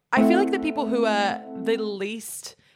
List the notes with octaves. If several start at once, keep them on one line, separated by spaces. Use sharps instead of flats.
A3 C4 E4 A4 E5 F#5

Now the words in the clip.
I feel like the people who are the least